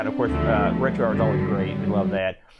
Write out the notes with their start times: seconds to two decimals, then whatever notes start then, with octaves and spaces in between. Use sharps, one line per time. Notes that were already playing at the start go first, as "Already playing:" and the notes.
Already playing: C4 D4
0.27 D2 D3 F3 A3 B3
0.68 G3
1.08 G#1 F#2 D3 G3
1.49 F#3